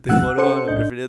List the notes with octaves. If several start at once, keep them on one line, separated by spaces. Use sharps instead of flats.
F#5 E6 F#6
C#4 A4 C5 F#5 C#7
B1 A2 D4 D#5 G6